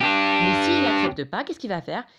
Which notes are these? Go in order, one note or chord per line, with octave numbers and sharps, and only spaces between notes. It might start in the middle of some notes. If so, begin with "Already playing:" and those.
D4 G4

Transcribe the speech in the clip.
Mais s'il accepte pas, qu'est-ce qu'il va faire?